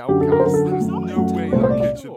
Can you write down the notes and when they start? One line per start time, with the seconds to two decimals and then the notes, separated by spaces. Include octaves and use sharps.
0.08 F#2 D3 F#3 G4
0.21 A4
0.32 A#4
0.40 C5
0.45 F#2 D3 F#3 A#4
0.54 A4
0.72 F#4
0.81 F#2 F#3 A3
1.16 F#2 F#3 A3 F#4
1.53 C2 A#2 A3 C5
1.63 C5
1.70 D5
1.80 D5